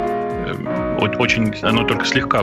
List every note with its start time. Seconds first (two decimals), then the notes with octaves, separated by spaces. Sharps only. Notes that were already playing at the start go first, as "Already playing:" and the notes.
Already playing: B2 G#3 F4
0.66 B2 F#3 D#4
1.63 C#3 F#3 G#3 G#4
1.79 G#3 G#4
1.95 A#3 A#4
2.11 C#4 C#5